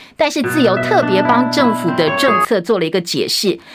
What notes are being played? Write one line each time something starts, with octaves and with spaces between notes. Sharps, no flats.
B2
E5
D4
E4
E4
C4
C#5
G#4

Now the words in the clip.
但是自由特别帮政府的政策做了一个解释，